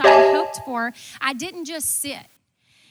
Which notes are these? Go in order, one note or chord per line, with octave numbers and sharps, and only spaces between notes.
G4 C#5 D#5 E5 G#5 A5